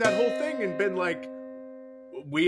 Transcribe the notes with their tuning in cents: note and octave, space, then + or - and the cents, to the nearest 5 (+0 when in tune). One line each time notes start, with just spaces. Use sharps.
C4 +0 D#5 +0